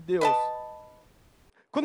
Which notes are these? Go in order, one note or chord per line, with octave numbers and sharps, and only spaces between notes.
B4 D#5 A5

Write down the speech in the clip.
Deus. Quando